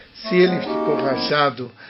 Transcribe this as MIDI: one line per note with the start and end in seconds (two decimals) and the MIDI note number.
0.24 0.43 57
0.46 0.66 49
0.46 0.66 53
0.46 0.66 56
0.46 0.66 59
0.66 1.06 56
0.66 1.06 58
0.66 1.06 61
0.66 1.06 63
0.66 1.06 66
0.66 1.06 67
1.09 1.27 51
1.09 1.27 53
1.09 1.27 58
1.09 1.27 59
1.09 1.27 61
1.09 1.27 64